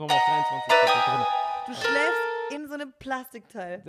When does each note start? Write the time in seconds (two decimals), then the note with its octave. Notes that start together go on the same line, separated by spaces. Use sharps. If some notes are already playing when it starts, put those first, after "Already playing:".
0.09 D#5 F#5 A#5
0.69 B4 D5 E5 A#5
0.87 G5 G#5 D#6
1.81 A4 A#4